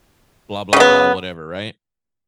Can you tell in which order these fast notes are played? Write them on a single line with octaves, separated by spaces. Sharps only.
C#3 F#3 B3